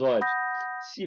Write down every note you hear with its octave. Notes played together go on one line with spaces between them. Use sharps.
F#5 B5 D#6 G6 A#6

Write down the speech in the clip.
olhos. Se